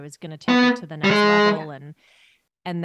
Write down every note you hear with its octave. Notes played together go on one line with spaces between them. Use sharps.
B3
G3
G#3